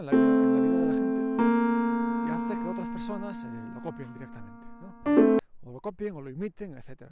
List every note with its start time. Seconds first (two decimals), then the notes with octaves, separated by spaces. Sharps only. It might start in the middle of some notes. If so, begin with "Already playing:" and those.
0.12 A3 C4
1.39 A#3
5.06 D4
5.17 A3 C4